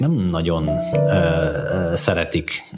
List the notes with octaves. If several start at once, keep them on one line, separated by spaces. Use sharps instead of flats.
F3 E5
D3 C4 A#4 B4 D5